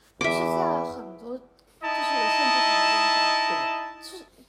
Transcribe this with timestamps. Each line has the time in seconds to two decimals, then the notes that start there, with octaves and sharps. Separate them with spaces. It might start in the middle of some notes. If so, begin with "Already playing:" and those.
0.21 E2 E5 D6
1.82 D#4 E4 D#5 A5